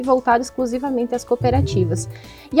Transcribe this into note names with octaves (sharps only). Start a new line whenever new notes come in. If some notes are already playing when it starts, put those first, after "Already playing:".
A#2
F#2
C3
A2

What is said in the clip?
voltado exclusivamente às cooperativas. E